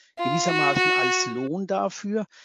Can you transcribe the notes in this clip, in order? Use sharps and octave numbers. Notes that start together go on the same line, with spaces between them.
F4
F#4
F#4